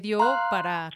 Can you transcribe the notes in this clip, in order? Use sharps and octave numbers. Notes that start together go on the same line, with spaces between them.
F5 A#5 C6 F#6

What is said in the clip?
dio para